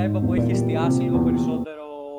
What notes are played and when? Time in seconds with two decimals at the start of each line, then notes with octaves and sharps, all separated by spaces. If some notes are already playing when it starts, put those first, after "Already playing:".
Already playing: G#2
0.22 E2
0.37 A#2
0.52 G3
0.83 C3
1.14 E2